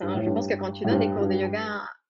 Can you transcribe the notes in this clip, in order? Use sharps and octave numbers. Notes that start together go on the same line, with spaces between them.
G2
A2
G2
A2
G2
G2